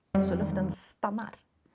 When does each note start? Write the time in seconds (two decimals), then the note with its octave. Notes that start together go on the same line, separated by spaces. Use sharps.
0.14 F2 G3
0.41 D#3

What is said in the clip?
Så luften stannar.